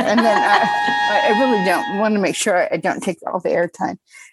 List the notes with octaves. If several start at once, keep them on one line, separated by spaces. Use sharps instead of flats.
G#5 A#5